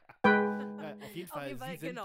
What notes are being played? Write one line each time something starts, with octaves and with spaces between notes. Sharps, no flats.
G#3 B4 G5